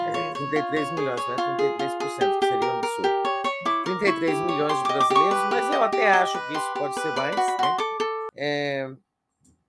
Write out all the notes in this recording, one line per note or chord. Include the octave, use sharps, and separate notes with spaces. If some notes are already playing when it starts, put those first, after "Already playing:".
Already playing: F4 B5
C#5
C#5
F4
C#5
G#4
C#5
F4
G#4
F4
G#4
G4
G4
A#4
A#4
G4
C#5
C#5 C#6
E4 D6
A#4 D6
E4 C#6
G4
C#5
G4 C6
D#5 D6
D6
G4
C#6
B4
G4
D#5
G4
D#5
B4
G4 C6
G4
B4
D5 B5
F#4 B5
B5
F#4 C6
A4 D6
A4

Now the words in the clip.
É, 33 milhões, não é 33%, que seria um absurdo. 33 milhões de brasileiros, mas eu até acho que isso pode ser mais, né? É,